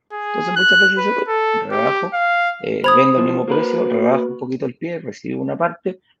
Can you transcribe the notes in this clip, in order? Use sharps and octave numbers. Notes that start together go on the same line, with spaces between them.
G#4
F#6
B4
A4
G4
F5
C5 B5 D#6 G#6 F7
F#2 A2 F3
A#3 F#4 A#4 B4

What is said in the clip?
Entonces, muchas veces dice, bueno, rebajo, eh, vendo al mismo precio, rebajo un poquito el pie, recibo una parte